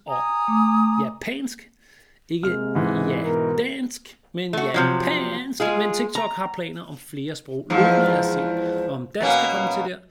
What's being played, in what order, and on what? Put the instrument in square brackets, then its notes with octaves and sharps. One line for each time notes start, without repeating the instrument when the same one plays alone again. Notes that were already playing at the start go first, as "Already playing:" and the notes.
[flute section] G#5 A#5 D#6
[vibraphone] A3 D6
[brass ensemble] C3 G#3 A#3 [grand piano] F6
[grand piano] G#2 E3
[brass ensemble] B2 A#4
[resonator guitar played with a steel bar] A3 F#4
C3 F3 F#3
G#3 F4 G#4
A#5
[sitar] E2 G#2 F3
B2 A#3 C#4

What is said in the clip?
og japansk. Ikke ja, dansk, men japansk. Men TikTok har planer om flere sprog løbende. Lad os se, om dansk kan komme til der.